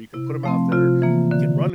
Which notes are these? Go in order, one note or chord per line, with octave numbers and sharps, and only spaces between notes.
C3 E4
F3 A3 C4
C3 F4
E3 A#3
D3